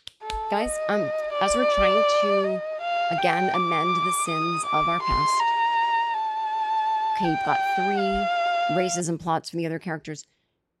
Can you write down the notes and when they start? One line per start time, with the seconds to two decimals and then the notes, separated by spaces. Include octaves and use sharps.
0.23 A4
0.59 D#5
1.33 D5
2.44 D#5
2.82 F5
3.19 G5
3.54 D6
4.28 D#6
4.66 D6
5.03 C6
5.39 A#5
6.14 A5
7.24 G5
7.99 F5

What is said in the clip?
guys, um, as we're trying to again amend the sins of our past. Okay, you've got three racism plots from the other characters.